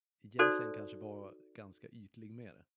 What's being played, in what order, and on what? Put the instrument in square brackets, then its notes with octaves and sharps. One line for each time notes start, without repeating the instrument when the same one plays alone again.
[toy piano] D#4 F#4 A4 C5 D5